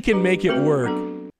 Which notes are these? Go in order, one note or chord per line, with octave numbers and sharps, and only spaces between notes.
G3 D4 G4 B4
A3 C4 F#4 B4
F#3 B3 D4 A4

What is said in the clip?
can make it work,